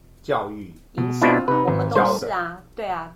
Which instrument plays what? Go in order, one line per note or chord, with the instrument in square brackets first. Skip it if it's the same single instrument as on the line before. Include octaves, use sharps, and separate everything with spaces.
[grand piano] B2
[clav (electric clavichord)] B2 D4 E4 [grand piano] C4 F4
[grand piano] C3 D#4 [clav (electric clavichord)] B4
[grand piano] G#1
[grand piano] G3 [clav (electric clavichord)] C5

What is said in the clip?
教育影响啊，我们都是啊，对啊。